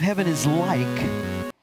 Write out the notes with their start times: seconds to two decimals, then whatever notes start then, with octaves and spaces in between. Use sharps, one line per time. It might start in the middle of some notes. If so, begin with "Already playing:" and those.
0.17 D#3 G#3 B3 F#4 C#5
0.46 C#3
0.73 B2
1.02 G#2
1.23 F#2